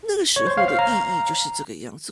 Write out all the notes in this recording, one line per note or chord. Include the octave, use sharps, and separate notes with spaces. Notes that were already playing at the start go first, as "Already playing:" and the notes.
C#5
C5
F5
F5
A#5